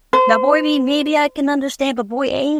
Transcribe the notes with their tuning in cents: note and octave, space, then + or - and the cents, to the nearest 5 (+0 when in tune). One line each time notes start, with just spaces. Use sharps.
C5 -35